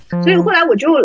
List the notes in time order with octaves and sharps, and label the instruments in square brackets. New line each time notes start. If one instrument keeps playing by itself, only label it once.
[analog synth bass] F3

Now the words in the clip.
所以后来我就